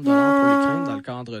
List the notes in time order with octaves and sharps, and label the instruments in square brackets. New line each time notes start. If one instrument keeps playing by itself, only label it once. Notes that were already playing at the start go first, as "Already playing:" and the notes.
[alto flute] C#4